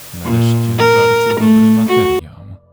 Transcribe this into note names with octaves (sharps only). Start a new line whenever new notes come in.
A#2
A#4
A3
F#4